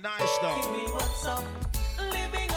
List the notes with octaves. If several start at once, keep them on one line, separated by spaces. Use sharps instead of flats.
A4 B4 C#5 D5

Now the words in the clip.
nice though. Give me what's up. Living